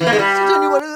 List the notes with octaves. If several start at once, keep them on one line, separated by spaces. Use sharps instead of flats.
E3
A#3
G#3
G3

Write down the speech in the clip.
see on juba